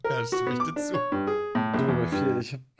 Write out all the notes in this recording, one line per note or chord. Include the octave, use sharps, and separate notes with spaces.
A#4
F#4
B3
D6
D4
C#5
G2
G#4
A2
A#1
E2
G2